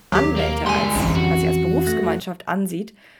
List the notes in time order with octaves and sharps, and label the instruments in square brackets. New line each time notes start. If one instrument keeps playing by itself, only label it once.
[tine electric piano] D#2 [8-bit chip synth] F#3 G4
[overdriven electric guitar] A#3
[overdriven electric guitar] D3 G3 [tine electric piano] G#3 [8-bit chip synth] G#5 C6
[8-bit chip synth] A#1 [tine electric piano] F2 E3 C#4
[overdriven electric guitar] F#4
[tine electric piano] A3 F#6 A#6